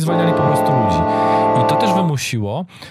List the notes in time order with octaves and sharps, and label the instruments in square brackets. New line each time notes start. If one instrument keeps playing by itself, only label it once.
[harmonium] A2 F3 G#3 A3 D4 G4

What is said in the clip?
zwalniali po prostu ludzi. I to też wymusiło,